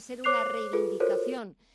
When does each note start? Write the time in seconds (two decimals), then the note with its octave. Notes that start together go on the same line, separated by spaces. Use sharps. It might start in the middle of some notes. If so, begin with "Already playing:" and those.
0.24 C5 C#5 D6 F#6 C7 F7
0.73 F4 G#4 A4 B4
1.00 F4 F#4 A4 A#4 C5 C#5